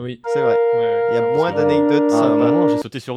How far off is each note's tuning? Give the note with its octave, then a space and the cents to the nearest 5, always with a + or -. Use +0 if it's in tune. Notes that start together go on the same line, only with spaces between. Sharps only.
A#4 +5 F5 +0
D4 +0 A#4 +10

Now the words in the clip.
Oui. c'est vrai. Ouais, ouais, Il y a moins c'est bon, d'anecdotes À un moment, j'ai sauté sur